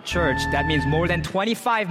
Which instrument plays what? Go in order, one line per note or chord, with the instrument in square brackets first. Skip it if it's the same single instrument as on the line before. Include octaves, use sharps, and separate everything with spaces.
[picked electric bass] D#1 D#2 C#3 [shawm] A5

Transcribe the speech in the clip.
church, that means more than 25